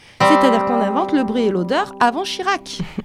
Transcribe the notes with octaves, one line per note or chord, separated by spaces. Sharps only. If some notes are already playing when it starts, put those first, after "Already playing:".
G3 C4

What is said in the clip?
C'est-à-dire qu'on invente le bruit et l'odeur avant Chirac.